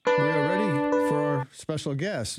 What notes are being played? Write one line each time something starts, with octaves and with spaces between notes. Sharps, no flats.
D4 B4
B4